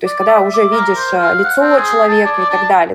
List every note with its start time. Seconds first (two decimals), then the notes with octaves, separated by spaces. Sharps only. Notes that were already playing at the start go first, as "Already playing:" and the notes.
0.05 D5
0.27 E5
0.54 D6
0.72 A#4
0.96 C5
1.17 F5
1.44 F#5
1.59 C4
1.77 G#4
2.08 A5
2.25 D5
2.50 A5